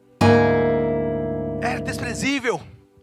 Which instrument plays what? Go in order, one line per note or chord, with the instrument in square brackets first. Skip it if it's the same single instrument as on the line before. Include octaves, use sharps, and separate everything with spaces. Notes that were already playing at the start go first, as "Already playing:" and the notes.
[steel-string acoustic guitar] D2 G#2 A#3 E4 G#5